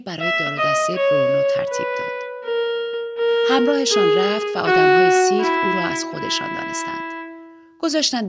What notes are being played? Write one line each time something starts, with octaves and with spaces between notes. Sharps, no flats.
E5
D#5
C#5
B4
A#4
A#4
G#4
F#4
E4
E4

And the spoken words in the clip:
برای دار برونو ترتیب داد. همراهشان رفت و آدمهای سیرک او را از خودشان دانستند. گذاشتند